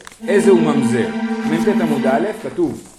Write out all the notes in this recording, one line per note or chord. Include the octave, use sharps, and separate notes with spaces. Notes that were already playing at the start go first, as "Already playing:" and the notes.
A3 A#3 G5 A#5 B5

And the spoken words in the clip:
איזה הוא ממזר. מ"ט עמוד א', כתוב